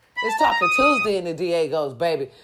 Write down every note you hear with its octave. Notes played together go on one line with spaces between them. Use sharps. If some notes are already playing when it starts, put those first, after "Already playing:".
B5
A5
A#5
A#5
D#6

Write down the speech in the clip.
It's Talking Tuesday in the Diego's, baby.